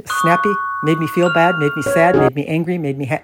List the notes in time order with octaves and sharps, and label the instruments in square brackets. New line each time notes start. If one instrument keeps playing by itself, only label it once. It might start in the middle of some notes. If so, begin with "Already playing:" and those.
[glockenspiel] C#6 D#6 F#6
F6 F7
[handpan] C#5
D#4 F#4 G#4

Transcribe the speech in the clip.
it snappy made me feel bad, made me sad, made me angry, made me ha-